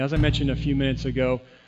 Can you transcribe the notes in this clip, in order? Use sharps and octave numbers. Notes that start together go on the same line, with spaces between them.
A#1 D#3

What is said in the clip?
As I mentioned a few minutes ago,